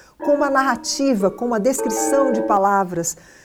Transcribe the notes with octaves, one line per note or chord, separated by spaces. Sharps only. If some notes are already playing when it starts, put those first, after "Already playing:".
D#4 F4 D5 A#5
G#4
E4 G#4 A4 C#5 A5
D#4 C#5 D5 G5
E4 F4